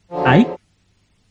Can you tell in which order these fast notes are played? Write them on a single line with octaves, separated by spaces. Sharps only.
F3 D3 F#3 E2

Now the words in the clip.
hay,